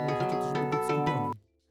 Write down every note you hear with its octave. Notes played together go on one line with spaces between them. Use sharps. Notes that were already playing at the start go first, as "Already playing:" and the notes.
Already playing: B2
G#4
F#3
G#4
B3 A4
A4
D3 A4
B4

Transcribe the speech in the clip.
Może chodzi o to, żeby być skupionym.